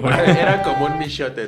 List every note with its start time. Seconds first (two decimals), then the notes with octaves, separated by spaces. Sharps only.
0.14 E4
0.20 G4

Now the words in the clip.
güey. Era como un michote